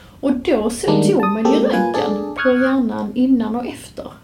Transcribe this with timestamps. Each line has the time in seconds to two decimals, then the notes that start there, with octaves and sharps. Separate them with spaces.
0.87 D#3 G3 G#3 A#3 D4 D#4
1.20 A5 D#6
1.45 G#3 A#3 C4 G4 A4
1.72 A#3 F4 B4 G#5
1.94 D4 G#4 A4 D5
2.38 C#6 D#6 F6 F#6 G#6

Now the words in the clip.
Och då tog man ju röntgen på hjärnan innan och efter.